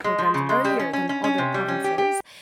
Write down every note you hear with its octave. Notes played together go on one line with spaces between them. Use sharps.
G#3
F3
C#3
G#3
G3
C#4
C#4
C#4
C#4
C3
G3
C#4
G4
G4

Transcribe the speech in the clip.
programs earlier than other provinces,